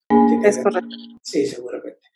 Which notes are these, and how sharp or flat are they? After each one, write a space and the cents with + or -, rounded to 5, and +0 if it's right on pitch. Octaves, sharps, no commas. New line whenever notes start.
A#3 +0 D4 -25 G#4 +0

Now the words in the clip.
Te Es correcto. Sí, seguramente.